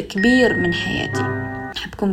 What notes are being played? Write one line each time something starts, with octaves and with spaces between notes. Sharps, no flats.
G#2 C#3 F#3 A#6
C3 G3 B3 G4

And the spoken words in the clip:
كبير من حياتي. نحبكم